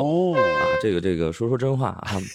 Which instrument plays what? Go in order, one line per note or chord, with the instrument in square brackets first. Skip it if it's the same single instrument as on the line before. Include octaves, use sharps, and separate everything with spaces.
[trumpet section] C5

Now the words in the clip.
哦啊，这个这个说说真话啊，